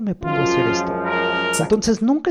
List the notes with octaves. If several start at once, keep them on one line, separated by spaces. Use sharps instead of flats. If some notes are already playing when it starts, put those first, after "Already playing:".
F#2 F3 G#3 F4
A#4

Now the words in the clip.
me pongo a hacer esto. Entonces nunca